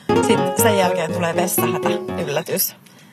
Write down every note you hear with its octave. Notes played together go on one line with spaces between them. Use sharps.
F2 G#4
A#4
G#4
A#4
C#3 F#3 G#4
G#2 A#4
F#3
G#2
F3 G#3
A#2 F#4
F3 G#3
F#2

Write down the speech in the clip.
sitten sen jälkeen tulee vessahätä, yllätys.